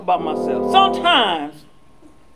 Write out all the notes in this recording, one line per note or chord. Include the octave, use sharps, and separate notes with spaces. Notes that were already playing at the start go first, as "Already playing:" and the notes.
F2 F3 G#3 B3 F4 G4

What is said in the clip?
about myself. Sometimes